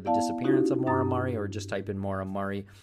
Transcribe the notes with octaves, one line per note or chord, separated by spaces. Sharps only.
B3 E4 D5 F5 A5
C#4 D#4 E4 F#4 G4
G2 D4 G4 A#5 D#6 A6